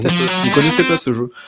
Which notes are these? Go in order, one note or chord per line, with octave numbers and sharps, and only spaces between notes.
F3
F#3
G3
G#3
A#3
B3
C4